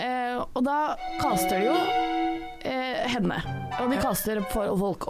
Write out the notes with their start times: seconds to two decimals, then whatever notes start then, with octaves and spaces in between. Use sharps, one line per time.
0.98 E4 F#5 C7
1.30 F#3
1.74 A#4 A#5 B5
3.44 F#2 C3 G5
3.71 F#5 A5 B5 D6 E6
3.90 D5 D#5 A6
4.11 G#6
4.38 C5 F#5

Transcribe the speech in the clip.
eh, og da kaster de jo eh, henne. Og de kaster for folk.